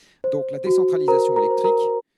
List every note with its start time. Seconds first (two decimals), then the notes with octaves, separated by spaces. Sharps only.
0.24 C5
0.67 F#4
1.08 A#4 C5 A#5
1.36 A#4 A#5
1.51 C5
1.64 A#4 A#5